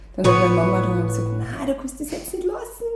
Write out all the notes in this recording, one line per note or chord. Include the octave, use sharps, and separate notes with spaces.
A2 B3 C#5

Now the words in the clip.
Dann hat meine Mama da gesagt, nein, du kannst das jetzt nicht lassen.